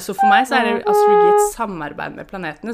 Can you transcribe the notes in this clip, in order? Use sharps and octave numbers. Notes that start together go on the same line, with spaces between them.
G5
A#3
G#4